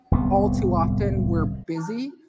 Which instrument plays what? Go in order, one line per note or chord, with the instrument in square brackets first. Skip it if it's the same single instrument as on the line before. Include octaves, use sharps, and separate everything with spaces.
[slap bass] D1 C2 B3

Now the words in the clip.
all too often we're busy